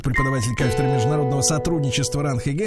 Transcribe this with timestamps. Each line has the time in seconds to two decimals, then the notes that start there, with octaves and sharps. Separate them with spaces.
0.14 C6 A#6 C7
0.60 B2 B3 A4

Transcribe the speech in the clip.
преподаватель кафедры международного сотрудничества РАН ХГ